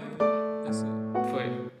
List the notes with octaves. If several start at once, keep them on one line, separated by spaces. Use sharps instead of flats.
A3 D5 D6
A2
B3 F#4 F#5